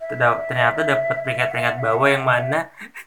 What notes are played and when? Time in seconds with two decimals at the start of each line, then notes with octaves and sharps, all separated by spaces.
0.01 E5
1.24 E5
1.38 F#5
1.52 E5
1.65 F#5
1.80 E5
1.94 F#5
2.07 E5
2.22 F#5
2.36 E5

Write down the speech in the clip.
ternyata dapat peringkat-peringkat bawah yang mana